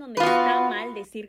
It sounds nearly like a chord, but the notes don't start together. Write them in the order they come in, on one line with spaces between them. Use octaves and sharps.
B4 F4 B3 F#4